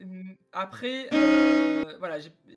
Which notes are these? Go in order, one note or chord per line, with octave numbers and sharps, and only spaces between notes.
C#4 D#4